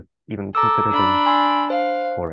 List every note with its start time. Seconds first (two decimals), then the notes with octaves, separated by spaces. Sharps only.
0.55 A4 A#5 D6 E6
0.91 D4 B5
1.26 G#5 C6 E6
1.70 C5 F5